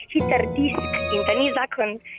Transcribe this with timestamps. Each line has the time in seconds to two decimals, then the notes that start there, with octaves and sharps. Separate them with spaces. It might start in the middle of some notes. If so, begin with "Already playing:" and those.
0.19 F1 E2 A#2 B4 F#5
0.74 C#5 D#5 D#6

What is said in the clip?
hiter disk in da ni zakon